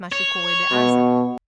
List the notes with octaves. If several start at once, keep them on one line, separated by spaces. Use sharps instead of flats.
C#5
B2